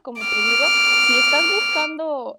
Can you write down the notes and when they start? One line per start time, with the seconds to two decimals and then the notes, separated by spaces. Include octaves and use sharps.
0.22 D6 F6